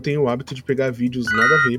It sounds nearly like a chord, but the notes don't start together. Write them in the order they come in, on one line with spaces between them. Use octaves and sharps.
F#6 B6 D#6 F6 A#6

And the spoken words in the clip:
tenho o hábito de pegar vídeos nada a ver